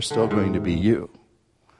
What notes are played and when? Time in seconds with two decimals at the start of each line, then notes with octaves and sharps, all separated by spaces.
0.11 D3
0.21 C3
0.31 G#2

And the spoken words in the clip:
still going to be you,